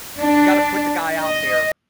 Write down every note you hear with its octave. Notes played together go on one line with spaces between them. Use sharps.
D4
D#5